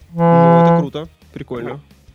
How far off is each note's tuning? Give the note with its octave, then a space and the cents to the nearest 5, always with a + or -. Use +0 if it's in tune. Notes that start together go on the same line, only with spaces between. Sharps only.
E3 +40